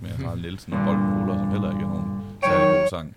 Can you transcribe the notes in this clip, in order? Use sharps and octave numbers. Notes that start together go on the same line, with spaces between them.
G2 A#2 D3
D#3 F#3 C#5 G5